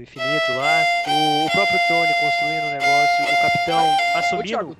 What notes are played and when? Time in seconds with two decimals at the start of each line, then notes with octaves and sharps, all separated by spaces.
0.17 E5
0.62 F5
1.06 G5
1.49 F5
2.81 F5
3.25 F5
3.70 G5
3.99 F5